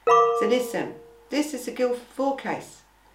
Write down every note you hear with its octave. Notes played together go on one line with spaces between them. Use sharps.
A#4 F5 B5 D6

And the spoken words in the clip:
So listen this is a Guildford 4 case.